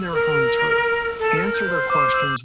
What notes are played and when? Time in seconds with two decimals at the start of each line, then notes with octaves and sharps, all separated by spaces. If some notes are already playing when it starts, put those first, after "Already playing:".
Already playing: E6
0.13 A#4
1.19 A4
1.37 F6
1.43 A#4
1.54 G6
1.67 C5
1.72 F6
1.90 C5 D6
2.14 E6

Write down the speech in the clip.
their home turf, answer their questions